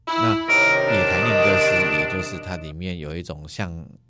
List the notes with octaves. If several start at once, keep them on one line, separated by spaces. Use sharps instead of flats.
E4
G2 C3 D#3 A#4 C#5
D4
D#5